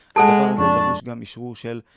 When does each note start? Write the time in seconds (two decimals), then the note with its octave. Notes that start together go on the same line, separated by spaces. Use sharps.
0.16 G#3 G#4 A4 F#5 A5
0.58 F2 D4 C#6